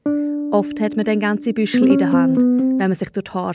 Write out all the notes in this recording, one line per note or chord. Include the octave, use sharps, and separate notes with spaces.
D4
B3
C4
C#4
C4
B3
C4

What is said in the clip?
Oft hat man den ganzen Büschel in der Hand, wenn man sich durch die Haare